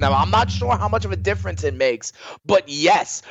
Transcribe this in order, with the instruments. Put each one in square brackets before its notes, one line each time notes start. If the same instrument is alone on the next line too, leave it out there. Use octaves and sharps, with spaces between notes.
[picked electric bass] F2 G#2 F#3 G3